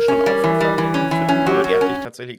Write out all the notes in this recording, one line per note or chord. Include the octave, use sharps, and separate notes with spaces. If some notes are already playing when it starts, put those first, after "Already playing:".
Already playing: A#4
C#4
G3
E3
G3
E3
C#4
E3
C#4
F#3 G4
F#3 A#4
C#4